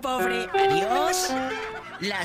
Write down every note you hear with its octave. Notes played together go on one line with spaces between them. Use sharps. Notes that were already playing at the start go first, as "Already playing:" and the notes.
F#3
G4
F#4
C4
A4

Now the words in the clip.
pobre. Adiós. La